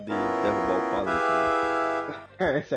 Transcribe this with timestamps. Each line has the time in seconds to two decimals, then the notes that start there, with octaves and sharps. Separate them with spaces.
0.09 B3 C#4 E4 F4 A#4
1.06 E4 G4 G#4 B4 E5 F5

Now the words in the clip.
de derrubar o palito, né? Essa